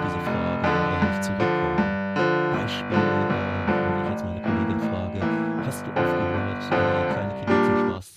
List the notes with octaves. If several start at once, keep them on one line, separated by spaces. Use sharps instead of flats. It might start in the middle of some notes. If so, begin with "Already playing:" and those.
Already playing: F2 D3
F1
F2 D3
G2
D3 F3
G2
D3 F3
G1
G2 D3 F3
G1
G2 D3 F3
A1
A2 E3 A#3
A1
A2 E3 A#3
G1
F2 D3 F3 C4
G1
F2 D3 F3 C4
C2
A#2 G3 D4